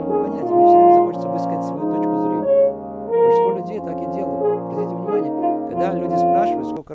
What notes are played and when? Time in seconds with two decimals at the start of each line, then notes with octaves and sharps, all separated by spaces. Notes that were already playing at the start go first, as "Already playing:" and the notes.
Already playing: F2 D#3 A#3 C#4
0.09 G#4
0.42 A#2 G#3 D#4 F4
1.09 A#2 F3 C#4
1.75 C#3 F3 G#3 D#4
2.41 D#2 C#3 G#3 C#5
3.08 G#2 F3 A#3 A#4
3.73 F2 F3 C#4
4.39 A#2 F3 C#4 G#4
4.72 G#4
5.06 C#3 A#3 D#4 G#4
5.39 F4
5.72 F2 F3 C#4 F4
6.05 F4
6.39 D#2 C#3 A#3 D#4